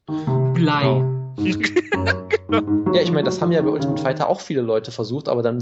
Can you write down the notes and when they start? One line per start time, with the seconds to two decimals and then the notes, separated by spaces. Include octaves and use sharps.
0.08 D#3
0.27 C3
0.82 C3
1.38 G#2
1.94 F#2
2.49 G#2
2.67 G#2
2.86 F#3
3.05 F3
3.23 F#3
3.41 F3
3.60 D#3
3.80 C#3
3.88 D#3